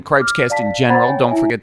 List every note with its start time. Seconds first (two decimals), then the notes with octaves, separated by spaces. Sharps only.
0.19 D6 F6
0.50 D5 F5 A5 B6
0.89 C5 F#5 A#5 B5 G#6 A6
1.06 C#5 G5 G#5
1.30 E4 E5 G#5